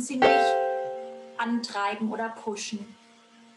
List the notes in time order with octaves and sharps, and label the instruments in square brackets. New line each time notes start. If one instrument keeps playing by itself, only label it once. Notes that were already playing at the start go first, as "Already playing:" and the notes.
[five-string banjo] G4 A4 C5 F5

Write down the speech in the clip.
sie nicht antreiben oder pushen.